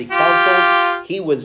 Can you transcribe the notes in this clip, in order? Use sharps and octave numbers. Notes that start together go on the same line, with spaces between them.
F4 G4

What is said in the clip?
he counseled, he was